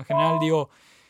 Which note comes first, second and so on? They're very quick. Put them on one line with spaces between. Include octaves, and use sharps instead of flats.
E5 B5 C6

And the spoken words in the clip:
En general digo,